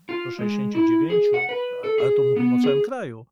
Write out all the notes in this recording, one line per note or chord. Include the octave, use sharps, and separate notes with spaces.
F4
G#3
E4
G#4
F#5
B4
A4
G#4
B3
G#4